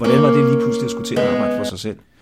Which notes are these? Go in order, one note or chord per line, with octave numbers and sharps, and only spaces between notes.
A#3 C#4
G#3 B3